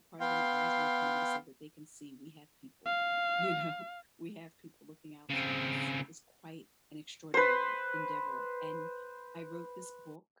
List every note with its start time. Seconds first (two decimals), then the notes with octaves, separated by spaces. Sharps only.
0.20 B3 F5 G5 C6
2.86 F5
5.30 C#3 C4
7.34 B4 C5